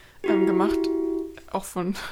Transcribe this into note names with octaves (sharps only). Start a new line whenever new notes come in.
E4 F#4 G4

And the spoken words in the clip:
ähm, gemacht, auch von